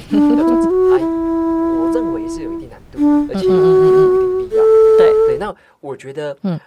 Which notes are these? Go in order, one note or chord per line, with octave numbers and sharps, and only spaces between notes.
D4
E4
F#4
E4
D4
F#4
A4